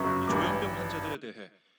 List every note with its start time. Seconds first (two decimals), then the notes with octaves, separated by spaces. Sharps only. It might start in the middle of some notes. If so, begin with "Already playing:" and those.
Already playing: G1 F#2 C#3 F#3 C#6
0.27 A1 G2 E3 D6